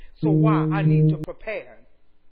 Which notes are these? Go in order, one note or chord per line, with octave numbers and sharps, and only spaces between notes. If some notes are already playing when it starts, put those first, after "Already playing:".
D#3
D#3